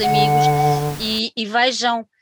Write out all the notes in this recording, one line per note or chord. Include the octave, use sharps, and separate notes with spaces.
D3 F#5